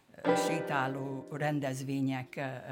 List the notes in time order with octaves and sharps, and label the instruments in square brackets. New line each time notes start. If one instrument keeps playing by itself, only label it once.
[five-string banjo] F3 D4 D#4 G4 B4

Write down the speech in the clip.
sétáló rendezvények